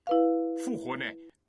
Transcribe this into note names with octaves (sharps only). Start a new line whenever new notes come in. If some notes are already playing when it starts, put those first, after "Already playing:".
E4 B4 F5